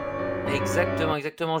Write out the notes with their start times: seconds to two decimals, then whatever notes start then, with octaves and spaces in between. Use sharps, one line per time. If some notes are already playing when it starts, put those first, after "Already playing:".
Already playing: G1 C#4 C#5 D5
0.19 F#3 D5
0.45 G2 D5
0.60 C#5
0.72 C#4 D5
0.86 E5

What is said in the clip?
Exactement, exactement.